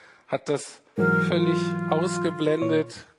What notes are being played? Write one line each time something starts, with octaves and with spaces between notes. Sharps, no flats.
G#2 E3 F#3 A#4
F4
A#2 C#5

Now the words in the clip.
hat das völlig ausgeblendet.